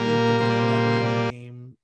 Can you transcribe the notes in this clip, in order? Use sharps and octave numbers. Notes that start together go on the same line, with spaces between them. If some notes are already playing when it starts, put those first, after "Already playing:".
Already playing: A#2 G3 A#3 A#4
A#2 G3 A#3 C5
D5
C5
A#2 G3 A#3 D5